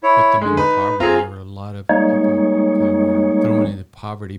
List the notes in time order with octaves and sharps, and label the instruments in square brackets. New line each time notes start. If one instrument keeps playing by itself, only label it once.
[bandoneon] E4 C#5
[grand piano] D3 G#3
[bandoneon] D#4 [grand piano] B4
[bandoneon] C4 A#5 [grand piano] F4 G#4
[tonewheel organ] G3 G#3 A#3 D#4 C#5